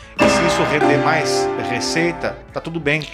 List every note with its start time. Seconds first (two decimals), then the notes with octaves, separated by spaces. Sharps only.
0.19 C2 C3 G#3 D5 E7
0.81 C3 D4 F4 G4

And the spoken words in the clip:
E se isso render mais receita, tá tudo bem.